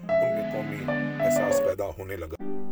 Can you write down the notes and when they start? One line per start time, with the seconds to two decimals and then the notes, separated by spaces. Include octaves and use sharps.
0.09 E5
0.25 D3 G#3 B3
0.88 D5
1.19 E5
1.36 D5
1.51 C#5